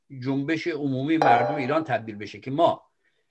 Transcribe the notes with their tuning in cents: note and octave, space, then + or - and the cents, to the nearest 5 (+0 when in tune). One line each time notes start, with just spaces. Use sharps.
D5 +35 G5 +45